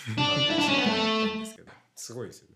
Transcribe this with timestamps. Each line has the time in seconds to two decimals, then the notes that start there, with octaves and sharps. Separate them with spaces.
0.18 D4
0.50 E4
0.59 D4
0.68 C#4
0.77 B3
0.86 A3